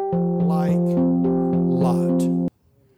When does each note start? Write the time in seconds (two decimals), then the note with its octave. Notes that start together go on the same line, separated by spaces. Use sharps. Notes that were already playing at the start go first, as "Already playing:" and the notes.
Already playing: G4
0.13 F3
0.40 F3
0.69 F3
0.97 C4
1.24 G4
1.53 F3
1.81 F3
2.09 C4